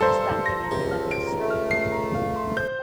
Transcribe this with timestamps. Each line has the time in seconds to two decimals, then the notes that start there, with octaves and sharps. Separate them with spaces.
0.01 G2 A4 C5
0.71 C#2 C3
1.39 A3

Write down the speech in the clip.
constantemente la atención.